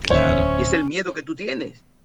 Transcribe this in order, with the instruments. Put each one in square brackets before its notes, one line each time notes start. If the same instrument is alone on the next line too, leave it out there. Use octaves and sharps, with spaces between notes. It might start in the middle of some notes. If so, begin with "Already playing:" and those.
[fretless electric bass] D1 [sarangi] C#4 [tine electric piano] C5 [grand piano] C#5 E5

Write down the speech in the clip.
Claro. Y es el miedo que tú tienes,